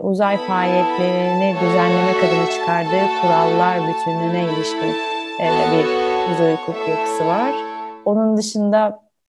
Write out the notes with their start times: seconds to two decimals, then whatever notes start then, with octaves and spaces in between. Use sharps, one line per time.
0.24 B3 E4 A4 B5
0.56 A5
0.88 B5
1.21 A5
1.54 A3 F#4 A4 C#5
1.85 C#5
2.18 E5
2.51 A5
2.83 A3 F#4 A4 A5
3.48 A5
4.12 A3 E4 A4
4.44 B5
4.77 A5
5.41 B3 F#4 A4 A5
5.74 C#5
6.70 A3 E4 A4 E5
7.04 C#5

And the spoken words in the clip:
uzay faaliyetlerini düzenlemek adına çıkardığı kurallar bütünlüğüne ilişkin e, bir uzay hukuk yapısı var. Onun dışında